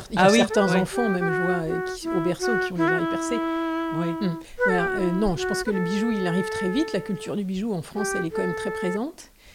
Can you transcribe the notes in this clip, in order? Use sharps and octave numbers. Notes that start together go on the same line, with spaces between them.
D5
A4
B4
G4
G4
F#4
F#4
E4
F#4
E4
F#4
E4
B4
A4
G4
F#4
E4
F#4
B4
A4
G4
A4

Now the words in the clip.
ah certains enfants, même, je vois, qui, au berceau, qui ont les oreilles percées. Oui. Hum. Voilà. Euh, non, je pense que le bijou, il arrive très vite. La culture du bijou en France, elle est quand même très présente.